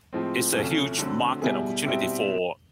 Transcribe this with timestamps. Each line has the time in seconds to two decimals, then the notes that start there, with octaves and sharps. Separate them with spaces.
0.13 A2 F3 G#3 C4
0.55 D2 C3 F3 A3 C#4
0.98 D3 F#3 A3 C4
1.42 B2 G3 B3 E4 G#4
1.85 B2 G3 C4 E4 G4